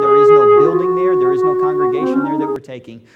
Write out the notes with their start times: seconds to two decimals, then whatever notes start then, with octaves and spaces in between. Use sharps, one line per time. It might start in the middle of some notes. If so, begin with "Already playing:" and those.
Already playing: G#4
0.56 F#4
0.64 F4
0.73 F#4
2.00 C4
2.11 C#4
2.22 D#4
2.40 G#4